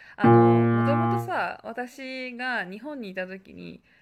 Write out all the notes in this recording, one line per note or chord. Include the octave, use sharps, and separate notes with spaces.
A#2